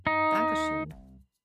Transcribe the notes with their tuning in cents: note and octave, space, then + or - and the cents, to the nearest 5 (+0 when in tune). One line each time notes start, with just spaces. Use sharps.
D#4 +10